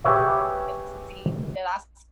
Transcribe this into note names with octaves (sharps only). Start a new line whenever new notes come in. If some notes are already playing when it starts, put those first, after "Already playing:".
G4 G#4 B4 C#5 E5